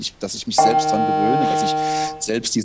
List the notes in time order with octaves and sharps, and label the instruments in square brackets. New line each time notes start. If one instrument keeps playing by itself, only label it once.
[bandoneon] D#3 [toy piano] G5